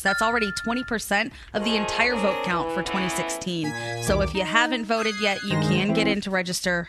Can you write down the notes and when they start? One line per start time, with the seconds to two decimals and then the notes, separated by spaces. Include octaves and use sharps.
0.06 F6 A6
1.56 F3 A3 F4 G#4 A#4 D#5
2.07 C4 D4 G#4 A#4 C#5
2.51 E3
2.84 F2 E3 A3 B3 C#4 E4
3.63 A#2 G#5 G#6 B6
4.06 B1 E2 D#3 D6
4.35 D#4
4.96 D#6 F#6 G#6 C7
5.50 G2 D#3 G#3 C5 A#6
5.88 E3 C4 E4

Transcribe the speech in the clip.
That's already 20% of the entire vote count for 2016. So if you haven't voted yet, you can get in to register.